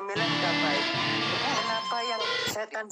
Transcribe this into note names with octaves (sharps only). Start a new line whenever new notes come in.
E3 D4
E4 F4
A2 D3
F#3 A#3
C6
A#4 B4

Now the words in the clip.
Milan udah baik. Kenapa yang setan